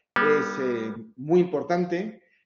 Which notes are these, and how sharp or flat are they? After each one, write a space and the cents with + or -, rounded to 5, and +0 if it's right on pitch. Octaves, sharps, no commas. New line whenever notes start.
G3 +15 B3 -35